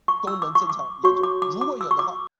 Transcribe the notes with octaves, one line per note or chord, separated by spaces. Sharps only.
C#6
E6
D6
C#6
D6
F#4 C#5 C#6
D6
D6
D6
E6
C#6
D6